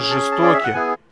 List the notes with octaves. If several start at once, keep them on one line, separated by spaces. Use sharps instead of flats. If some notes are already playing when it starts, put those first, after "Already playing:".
Already playing: C#4 G#4
A5
A5
D5
E5
F#5
B3 E4 G#4 G#5